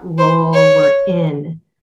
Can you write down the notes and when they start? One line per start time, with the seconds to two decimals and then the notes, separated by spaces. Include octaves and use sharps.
0.18 C5
0.53 C#5